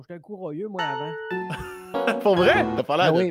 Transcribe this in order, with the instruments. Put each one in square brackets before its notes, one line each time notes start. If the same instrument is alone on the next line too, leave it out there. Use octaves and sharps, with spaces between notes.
[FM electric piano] A4 A#5 F#6
[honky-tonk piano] F#3 [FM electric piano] A5
[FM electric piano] A#3 B3 C#4
[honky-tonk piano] D#2 A#2 F#4 [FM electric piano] G#6
[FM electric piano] A2 B3